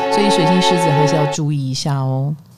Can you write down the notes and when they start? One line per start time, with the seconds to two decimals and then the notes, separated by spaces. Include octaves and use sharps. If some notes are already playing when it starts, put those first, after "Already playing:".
Already playing: C#4 F#4 A4